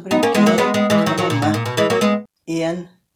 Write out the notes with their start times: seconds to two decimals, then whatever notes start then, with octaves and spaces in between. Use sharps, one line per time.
0.11 B3 D#4
0.23 A#3 C#4
0.35 G#3 B3
0.46 F#3 A#3
0.58 G#3 B3
0.74 G#3 B3
0.90 E3 G#3
1.06 D#3 F#3
1.18 D#3 F#3
1.30 A#2
1.42 G#2
1.54 A#2
1.66 B2
1.77 E3 G#3
1.90 F#3 A#3
2.01 G#3 B3